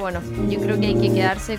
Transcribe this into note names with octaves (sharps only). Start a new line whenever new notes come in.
A#2
G#3 D#4 G4
A#2
G#3 D#4 G4
A#2
G#3 D#4 G4